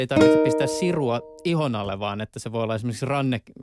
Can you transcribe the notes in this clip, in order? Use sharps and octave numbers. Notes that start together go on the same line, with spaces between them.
D#4 A#4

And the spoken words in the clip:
ei tarvitse pistää sirua ihon alle, vaan että se voi olla esimerkiksi ranne,